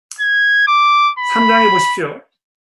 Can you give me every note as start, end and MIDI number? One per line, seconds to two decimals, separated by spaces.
0.20 0.66 92
0.67 1.11 86
1.19 1.96 83